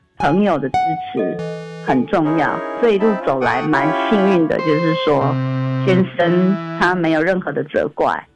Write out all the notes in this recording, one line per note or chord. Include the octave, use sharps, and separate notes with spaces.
G#5
F#5
A4 D#5
E3
A4 G#5
C#4 D#4 E4 G#4 A#4 C#5
C4 D#4 E5 A5 B5
C#4 F4
A4 F#5 G5 C#6 D#6
C#4 E4 F4 G4 C#5 B5
C5
C3
E3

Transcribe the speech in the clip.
朋友的支持很重要。这一路走来蛮幸运的，就是说先生他没有任何的责怪。